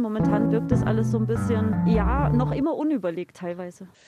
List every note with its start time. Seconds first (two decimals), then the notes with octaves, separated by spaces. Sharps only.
0.20 E3 C#4
0.72 B2 A3
1.35 G2
1.73 F3
1.94 B1
2.18 D3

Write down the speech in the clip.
Momentan wirkt das alles so ein bisschen, ja, noch immer unüberlegt teilweise.